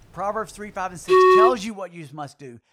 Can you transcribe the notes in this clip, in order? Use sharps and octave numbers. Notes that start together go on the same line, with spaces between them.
F#4